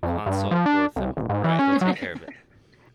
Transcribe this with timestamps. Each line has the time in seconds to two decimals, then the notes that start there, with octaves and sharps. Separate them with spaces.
0.03 F2
0.26 G2
0.51 F3
0.66 D4
0.96 C2
1.17 D#1
1.29 G#2
1.44 E3
1.59 C#4
1.81 F#3